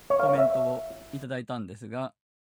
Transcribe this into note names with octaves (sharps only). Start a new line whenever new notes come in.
C#5
F5
C#5
E5